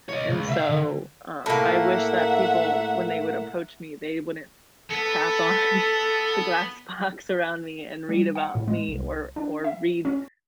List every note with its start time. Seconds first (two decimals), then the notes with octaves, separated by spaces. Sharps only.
0.09 C#5 D#5
0.29 C#2
0.49 E5 F5
0.69 D3
1.46 A2 A#3 E5 F#5
4.91 B3 A4 B4
8.09 G3
8.35 F#5
8.55 A2
8.68 G#3
8.88 C2
9.36 D4
9.64 E5
10.05 C#4